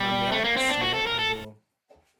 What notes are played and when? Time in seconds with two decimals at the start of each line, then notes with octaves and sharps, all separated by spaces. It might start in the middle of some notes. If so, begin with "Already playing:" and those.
Already playing: G3
0.32 A3
0.44 A#3
0.56 C4
0.69 D4
0.81 F#4
0.94 A4
1.06 A#4
1.19 A4